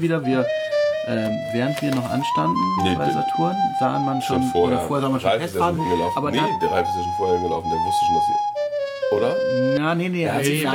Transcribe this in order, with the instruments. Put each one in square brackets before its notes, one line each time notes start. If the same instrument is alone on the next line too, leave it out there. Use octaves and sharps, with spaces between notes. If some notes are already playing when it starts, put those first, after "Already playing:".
[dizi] F5
D5
D#5
D5
D#5
E5
E5
F5
A#5
B5
B5
C6
G5
G5
G#5
G5
F#5
G5
A#5
A#5
A5
A5
G#5
G5
G#5
G#5
A5
G#5
D5
D5
C#5
C5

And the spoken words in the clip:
wieder, wir ähm, während wir noch anstanden Nee, bei Saturn, sahen man schon, schon vorher. oder vorher sah man schon ja Testfahrten, aber nee, da, der Ralf ist ja schon vorher hingelaufen, der wusste schon, dass sie. Oder? ja, nee, nee, also sie nein.